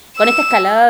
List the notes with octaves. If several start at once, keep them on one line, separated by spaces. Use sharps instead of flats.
E6 E7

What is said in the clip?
con esta escalada